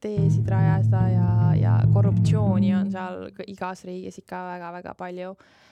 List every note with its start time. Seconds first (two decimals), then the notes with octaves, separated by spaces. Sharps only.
0.17 A2 D#3
0.45 A2
0.59 D#3
0.73 A2
1.00 A2 F3
1.28 A2
1.42 D#3
1.55 A2
1.83 A2 D#3
2.05 F3
2.11 A2
2.25 D#3
2.40 A2
2.47 G3